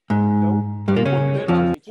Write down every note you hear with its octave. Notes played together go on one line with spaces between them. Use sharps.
G#2
G2 G3
A#2 A#3
C#3 C#4
F2 F3